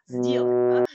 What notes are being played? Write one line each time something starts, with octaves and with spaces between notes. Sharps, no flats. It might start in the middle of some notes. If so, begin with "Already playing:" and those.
B2